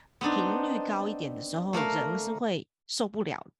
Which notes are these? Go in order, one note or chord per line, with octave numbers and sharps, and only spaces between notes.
B3 C4 D4 D#4
A3 A#3 A#4 F5